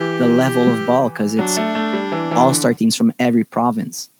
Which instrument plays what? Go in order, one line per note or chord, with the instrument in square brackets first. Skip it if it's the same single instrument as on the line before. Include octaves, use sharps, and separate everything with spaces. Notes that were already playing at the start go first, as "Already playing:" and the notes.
Already playing: [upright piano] E3 [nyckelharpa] G4
[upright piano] F#3 [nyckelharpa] D4
[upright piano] A3
A3
G3
E3
E3
D3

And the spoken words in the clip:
the level of ball because it's all star teams from every province.